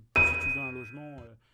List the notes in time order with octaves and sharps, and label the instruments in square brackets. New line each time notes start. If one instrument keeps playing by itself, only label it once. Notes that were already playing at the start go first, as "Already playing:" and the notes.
[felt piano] D#7